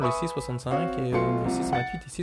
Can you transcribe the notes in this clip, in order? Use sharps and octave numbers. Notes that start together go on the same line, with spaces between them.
B4 E5 G#5 C#6 D#6
C4 F#4 C#5 F5
B1 B2 A3 F4 C6 C#7
C2 C3 F3
F#5 A6